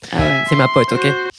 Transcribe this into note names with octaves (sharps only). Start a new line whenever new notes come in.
E5 G#5
C6
F#4 C5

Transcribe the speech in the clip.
Ah ouais. C'est ma pote, ok? Euh,